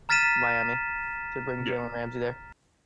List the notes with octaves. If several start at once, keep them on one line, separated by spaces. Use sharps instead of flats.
A#5 F6 A6 B6 D#7 E7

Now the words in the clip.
Miami, to bring yeah. Jalen Ramsey there.